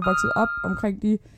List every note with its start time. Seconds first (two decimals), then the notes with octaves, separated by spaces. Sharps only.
0.02 D#6 F6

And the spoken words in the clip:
vokset op omkring de,